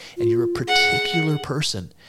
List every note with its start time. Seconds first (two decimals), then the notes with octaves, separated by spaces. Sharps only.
0.17 F4
0.67 G#4 F#5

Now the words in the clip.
And you're a particular person.